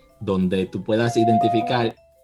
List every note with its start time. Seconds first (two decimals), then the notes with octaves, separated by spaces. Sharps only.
1.07 F5
1.41 D#5
1.61 B3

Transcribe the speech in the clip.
donde tú puedas identificar